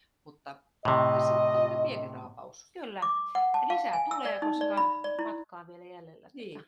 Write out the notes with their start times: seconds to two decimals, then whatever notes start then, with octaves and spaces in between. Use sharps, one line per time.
0.85 A2 C3 D#5
3.02 D6
3.35 F#5
3.54 A5
3.70 F5
3.93 G#5
4.11 E6
4.25 D5
4.42 D#4
4.61 D5
4.77 B5
5.04 D5
5.19 E4